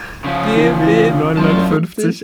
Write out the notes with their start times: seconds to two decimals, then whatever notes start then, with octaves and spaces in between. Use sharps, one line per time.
0.24 C#3 F3
1.37 F#2 D4 E4 F4 A5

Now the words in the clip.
GW GW 950.